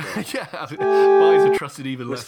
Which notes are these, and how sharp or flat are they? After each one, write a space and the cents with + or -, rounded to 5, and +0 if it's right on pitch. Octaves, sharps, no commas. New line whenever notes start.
A3 +0 G4 +0 G#5 +0